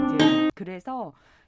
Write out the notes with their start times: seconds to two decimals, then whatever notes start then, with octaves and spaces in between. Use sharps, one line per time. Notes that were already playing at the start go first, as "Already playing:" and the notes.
Already playing: C4 D4
0.20 D#4